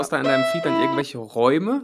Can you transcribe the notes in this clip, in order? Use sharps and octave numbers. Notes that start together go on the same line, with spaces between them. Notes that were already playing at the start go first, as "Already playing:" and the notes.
E5
E4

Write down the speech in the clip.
hast da in deinem Feed dann irgendwelche Räume.